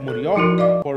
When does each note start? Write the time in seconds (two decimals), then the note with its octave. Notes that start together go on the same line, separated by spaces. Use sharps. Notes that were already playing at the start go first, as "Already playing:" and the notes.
0.08 A4
0.35 F3 D#4 E4 F#4 A#4
0.58 D5 D#5 F5 D6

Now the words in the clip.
murió por